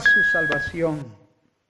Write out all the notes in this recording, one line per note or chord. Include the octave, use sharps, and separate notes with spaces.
G#6